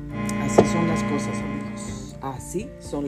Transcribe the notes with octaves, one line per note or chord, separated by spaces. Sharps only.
A#2 G#3